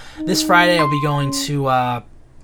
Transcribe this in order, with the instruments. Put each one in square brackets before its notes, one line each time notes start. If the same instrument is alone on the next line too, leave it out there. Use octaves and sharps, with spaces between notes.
[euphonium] D#4
[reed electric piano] C6
[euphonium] C#4